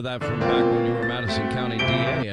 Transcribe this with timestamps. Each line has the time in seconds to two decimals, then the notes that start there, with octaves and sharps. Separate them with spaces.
0.20 E2 D3 D4
0.40 B2 G#3 A#3 C4 F4
1.03 A6
1.27 A3 C4 F#4
1.79 D1 C3 D7 G7
2.06 C3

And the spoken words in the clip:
that from back when you were Madison County DA.